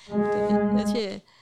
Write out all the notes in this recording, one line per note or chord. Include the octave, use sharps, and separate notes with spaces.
G#3